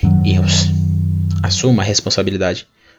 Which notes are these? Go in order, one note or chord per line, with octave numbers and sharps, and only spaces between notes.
F#2 D#3 F#3